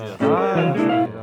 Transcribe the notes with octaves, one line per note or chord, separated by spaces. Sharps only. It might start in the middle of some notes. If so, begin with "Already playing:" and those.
A2 C#4 A4
A#4
E3 F#3 D#5 F5
G#3 A#3 D4 E4
E4 F5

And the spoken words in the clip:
연주였어요. 아, 최고의 감사합니다.